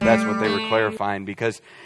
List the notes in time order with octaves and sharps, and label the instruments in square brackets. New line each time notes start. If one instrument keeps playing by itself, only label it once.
[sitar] G3 [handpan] A3
[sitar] A3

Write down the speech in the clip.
That's what they were clarifying because